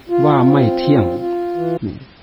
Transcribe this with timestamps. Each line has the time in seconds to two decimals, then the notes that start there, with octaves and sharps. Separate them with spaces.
0.09 F4
0.46 C4
0.83 F4
1.19 F4
1.55 E3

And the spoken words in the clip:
ว่าไม่เที่ยงนี่